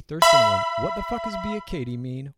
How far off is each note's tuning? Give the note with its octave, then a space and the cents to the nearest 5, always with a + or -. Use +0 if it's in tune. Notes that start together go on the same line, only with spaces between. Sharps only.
E5 +30 B5 +10